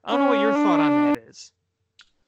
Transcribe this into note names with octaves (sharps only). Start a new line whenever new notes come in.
C#4
D4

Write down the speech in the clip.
I don't know what your thought on that is.